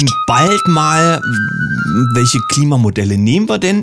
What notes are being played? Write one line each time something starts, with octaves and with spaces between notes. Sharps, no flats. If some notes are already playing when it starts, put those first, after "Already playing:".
D#6
D#6
E6
F#6
G6
F#6
G6
F6
E6
D#6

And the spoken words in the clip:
Und bald mal, welche Klimamodelle nehmen wir denn?